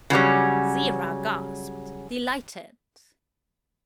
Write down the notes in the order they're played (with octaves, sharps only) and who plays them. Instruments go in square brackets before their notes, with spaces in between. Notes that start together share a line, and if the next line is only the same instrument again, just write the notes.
[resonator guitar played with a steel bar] C#3 F#3 G3 C#4